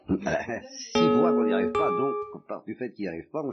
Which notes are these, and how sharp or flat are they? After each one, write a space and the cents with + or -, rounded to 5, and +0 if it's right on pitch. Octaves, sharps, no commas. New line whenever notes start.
B3 -45 G#4 +40 C#5 +0
G#4 +0 D6 +0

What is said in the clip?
S'il voit qu'on n'y arrive pas, donc, par du fait qu'il n'y arrive pas, on